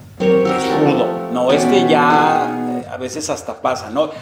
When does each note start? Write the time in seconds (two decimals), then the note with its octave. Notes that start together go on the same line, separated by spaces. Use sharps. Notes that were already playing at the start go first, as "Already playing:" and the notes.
0.20 F#3 C4 G4 A#4 C#5
0.45 F#4 G4 A#4 E6
0.69 F3 A3 G4
1.49 B2 E3 C#4 D5 G5 B6
2.10 B3 D#4 F#4 G#4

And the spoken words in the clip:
es rudo, no, este ya eh, a veces hasta pasa, ¿no?